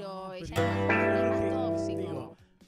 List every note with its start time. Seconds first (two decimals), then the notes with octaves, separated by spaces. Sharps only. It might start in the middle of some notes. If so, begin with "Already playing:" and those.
0.56 G2 E3
0.89 G3 A3 E4